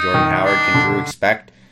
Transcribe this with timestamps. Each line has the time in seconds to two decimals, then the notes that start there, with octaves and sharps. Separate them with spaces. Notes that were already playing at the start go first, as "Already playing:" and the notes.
Already playing: D#4
0.14 D#3
0.45 D4
0.74 D3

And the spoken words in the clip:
Jordan Howard? Can Drew expect